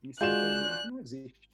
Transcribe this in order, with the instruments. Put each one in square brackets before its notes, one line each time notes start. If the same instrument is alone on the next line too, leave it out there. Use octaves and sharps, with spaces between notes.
[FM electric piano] G#3 [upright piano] F4 F#4 E7 [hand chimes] D5 G#5 G6 [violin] F#6